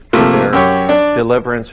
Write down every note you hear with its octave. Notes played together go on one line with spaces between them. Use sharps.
C3 F3 A3 A#3
F#2 G4 C#5
D4 D5